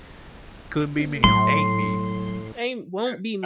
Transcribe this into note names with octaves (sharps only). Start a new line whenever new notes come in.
A2 F#3 C6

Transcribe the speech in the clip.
Couldn't be me. Ain't me. Ain't won't be me.